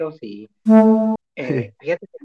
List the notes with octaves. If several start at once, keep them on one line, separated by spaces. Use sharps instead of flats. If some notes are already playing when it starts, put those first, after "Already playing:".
A3